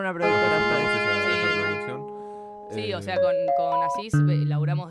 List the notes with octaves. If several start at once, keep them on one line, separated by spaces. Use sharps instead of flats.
G#3 F4
C#5
F5
B5
D3